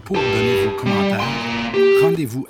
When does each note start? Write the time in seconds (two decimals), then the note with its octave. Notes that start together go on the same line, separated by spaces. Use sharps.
0.15 G4 A5
0.86 G3
1.20 A#3 C6
1.74 G4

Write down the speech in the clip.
pour donner vos commentaires, rendez-vous